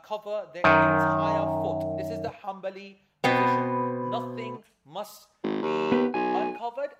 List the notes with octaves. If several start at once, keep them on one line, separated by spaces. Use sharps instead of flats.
F#2 D#3
B2 B3 C4
G#1
D#2
B3 G4 B4
B1 G#5